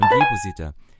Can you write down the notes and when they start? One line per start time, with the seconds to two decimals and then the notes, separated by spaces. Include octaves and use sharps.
0.03 A5
0.12 B4
0.21 G#5